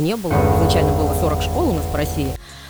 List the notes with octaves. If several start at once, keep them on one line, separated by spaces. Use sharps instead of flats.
G1 E2 G#3 C#4 G6 C#7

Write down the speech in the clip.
не было, изначально было 40 школ у нас по России,